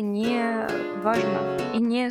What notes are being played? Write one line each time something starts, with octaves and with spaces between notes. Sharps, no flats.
A3 C#4 G#4 B4
G#3 D4 F4 G#4
C#3 F#3 A3
G#3 B3 F#4 A4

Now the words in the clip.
не важно и не